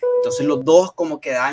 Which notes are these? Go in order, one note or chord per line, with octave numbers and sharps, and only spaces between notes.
B4